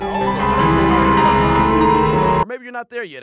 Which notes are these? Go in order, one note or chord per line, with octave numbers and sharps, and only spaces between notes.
G3 G#5
A5
C3
B5
C#2 C6
E3
G3 B5
C6
C3
B5
C#2 A#5
E3
A3 C6
B5
D#3
A#5
D#2
F#3
C6